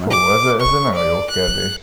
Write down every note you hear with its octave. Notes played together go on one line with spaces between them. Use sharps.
D6
C#6
D5
F#6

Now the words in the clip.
Fú, ez, ez egy nagyon jó kérdés.